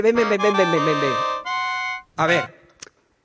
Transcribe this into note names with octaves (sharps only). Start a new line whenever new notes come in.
A#3 C#4 D#4
D5 G#5 C6
D5 G5 A5
D#4 C5 D5
F#5 C6
C5 F5 F#5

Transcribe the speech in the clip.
ven, ven, ven, ven, ven, ven, ven. A ver,